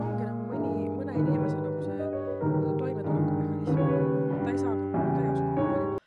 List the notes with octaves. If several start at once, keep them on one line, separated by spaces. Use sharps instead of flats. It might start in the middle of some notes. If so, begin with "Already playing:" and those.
Already playing: A#2 G#3
G2 E3 G#3 A#4
G#2 D#3 G3 B4
C#5
B4
G2 G3
D#5
C#5
B4
G#2 D#3 G3 A#4
G2 D#3 G#3
D#2 C#3 G3 B4
C#5
B4
G2 G3
E2 C#3 G3
G#2 G3 C#5